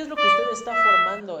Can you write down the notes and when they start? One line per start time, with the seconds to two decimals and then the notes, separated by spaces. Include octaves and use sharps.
0.17 D5
0.70 E5